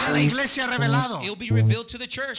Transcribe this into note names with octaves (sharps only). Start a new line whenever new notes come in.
D3
C#3
A2